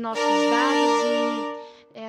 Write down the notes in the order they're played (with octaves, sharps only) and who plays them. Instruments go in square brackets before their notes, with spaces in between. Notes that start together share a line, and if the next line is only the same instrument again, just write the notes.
[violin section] D4 A#4 D5